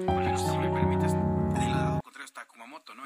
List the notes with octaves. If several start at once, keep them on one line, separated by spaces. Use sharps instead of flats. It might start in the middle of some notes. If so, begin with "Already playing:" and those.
Already playing: F#3
F#2 G5
F#2 G#5
G#5
D#3 A5
F#3
A#5
F#2
D#3 A5
D2
D2
C3 G#5
D#3